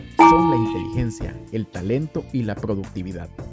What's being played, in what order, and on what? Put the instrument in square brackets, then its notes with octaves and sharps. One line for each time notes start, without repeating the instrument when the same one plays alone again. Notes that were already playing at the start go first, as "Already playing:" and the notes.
[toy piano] E4 G#5 A#5 D6